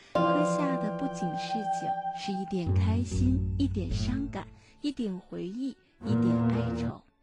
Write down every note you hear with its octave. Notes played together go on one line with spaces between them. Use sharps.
E3 F3 E4 F4 D5 G5
F#2 A2
A1 F#2
F#1 A2
E2 A#2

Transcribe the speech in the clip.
喝下的不仅是酒。是一点开心，一点伤感，一点回忆，一点哀愁，